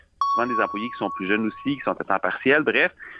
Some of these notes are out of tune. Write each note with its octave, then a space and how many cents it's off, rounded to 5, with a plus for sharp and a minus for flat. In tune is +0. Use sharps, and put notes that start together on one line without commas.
C#6 +10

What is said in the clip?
Souvent des employés qui sont plus jeunes aussi, qui sont à temps partiel, bref.